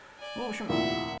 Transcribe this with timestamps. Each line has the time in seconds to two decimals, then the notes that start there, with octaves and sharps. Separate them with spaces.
0.19 D5 G#5
0.69 F1 A#1 D#2 E4 F4 G4 E5 F#5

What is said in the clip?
Ну, в общем,